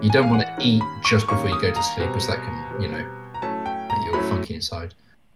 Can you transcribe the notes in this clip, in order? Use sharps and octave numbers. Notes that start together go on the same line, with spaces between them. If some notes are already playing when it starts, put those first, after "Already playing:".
Already playing: A2 E3 G#3 C#4
G#5
F5
F#5
D#3 G3 A#3 C#4
B5
C#6
D#3 G3 A#3 C#4 C#6
D#6
A#5
B2 G3 C4
B2 G3 C4
A#5
A2 F#3 A3 C#4 A5
G5
A#5
A2 F#3 A3 C#4 B5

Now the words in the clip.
you don't want to eat just before you go to sleep as that can you know make you all funky inside.